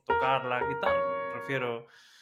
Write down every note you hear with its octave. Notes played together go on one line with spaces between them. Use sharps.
A#4
A#4
C#5